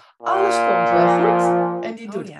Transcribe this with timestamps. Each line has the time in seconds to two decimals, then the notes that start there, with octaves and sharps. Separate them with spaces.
0.23 A#2
0.92 F3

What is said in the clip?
alles komt wel goed. En die oh, doet ja.